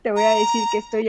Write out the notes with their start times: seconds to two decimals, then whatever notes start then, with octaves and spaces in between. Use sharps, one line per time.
0.16 A#5